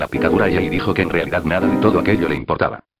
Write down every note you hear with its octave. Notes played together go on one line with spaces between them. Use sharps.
D#3 G#3 B3
B2 G3 C4 D#4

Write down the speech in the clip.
la picadura y ahí dijo que en realidad nada de todo aquello le importaba.